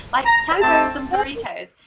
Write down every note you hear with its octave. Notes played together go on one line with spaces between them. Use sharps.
A#5
A3 C4 G4 A5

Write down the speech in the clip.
Like tacos and burritos,